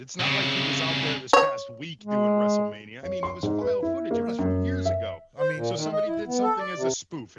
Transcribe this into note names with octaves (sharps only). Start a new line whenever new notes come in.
C2 C#3
C#5
G#3
C#5
C6
G#2
B4
E4
A#3
F#2
E5
C5
A#2
D#3
D#5
E4
B3
A4
D5
C3